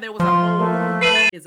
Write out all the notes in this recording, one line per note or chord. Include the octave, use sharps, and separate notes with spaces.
F3 F4 C6
A3 A#3
B4 C7 D#7 F#7
A6 E7